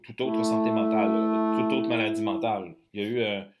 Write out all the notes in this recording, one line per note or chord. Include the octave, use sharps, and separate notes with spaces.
A3 E4